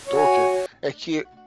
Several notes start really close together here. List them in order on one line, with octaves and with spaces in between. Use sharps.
C#5 F#4 G#5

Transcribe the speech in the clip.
Tolkien, é que